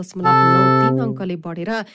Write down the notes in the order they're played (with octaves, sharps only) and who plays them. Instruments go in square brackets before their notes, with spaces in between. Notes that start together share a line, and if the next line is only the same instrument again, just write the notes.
[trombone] C3 [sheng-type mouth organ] A4 A5